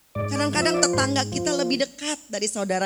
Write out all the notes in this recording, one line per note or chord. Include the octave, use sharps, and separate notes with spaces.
G#2 D5
D5
F3
E5
D5
G#2 C5
F3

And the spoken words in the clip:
Kadang-kadang tetangga kita lebih dekat dari saudara